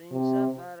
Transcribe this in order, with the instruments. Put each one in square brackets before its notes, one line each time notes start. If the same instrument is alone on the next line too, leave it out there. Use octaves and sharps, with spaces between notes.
[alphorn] C3